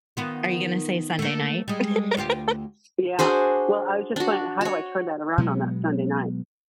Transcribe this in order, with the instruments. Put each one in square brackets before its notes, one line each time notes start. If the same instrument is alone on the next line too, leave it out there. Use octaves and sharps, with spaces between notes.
[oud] D#3 B3 F4
A3 A#3
G3 G#3
D2 F4 G4
[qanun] D4 F#4 G#4 C5
D4 F#4
F#4 C#5
[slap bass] B2 F#3 G#3 B3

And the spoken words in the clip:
Are you going to say Sunday night? yeah. Well, I was just wondering, how do I turn that around on that Sunday night?